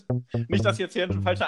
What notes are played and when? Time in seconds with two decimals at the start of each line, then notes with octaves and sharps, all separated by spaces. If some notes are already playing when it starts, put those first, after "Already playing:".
0.10 B2
0.34 A#2
0.52 G#2
0.60 A2
1.10 G2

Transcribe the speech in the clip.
nicht, dass jetzt hier ein falscher